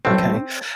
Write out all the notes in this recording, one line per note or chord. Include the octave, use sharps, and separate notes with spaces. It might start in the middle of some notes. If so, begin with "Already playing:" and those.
A1 A2 A3 C4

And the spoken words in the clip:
Mm-hmm. Okay. Mm-hmm.